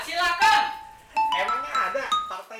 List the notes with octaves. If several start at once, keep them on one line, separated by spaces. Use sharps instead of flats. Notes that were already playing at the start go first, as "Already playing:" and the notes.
A5
G#5
A5
B5
E6
E6
D#6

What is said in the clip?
silakan. Emangnya ada partai